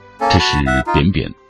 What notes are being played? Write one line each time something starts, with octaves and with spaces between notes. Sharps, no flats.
A#3 C#4 A4
F#4 A5 B5
E5 F#5
D#4 F4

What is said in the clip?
这是扁扁，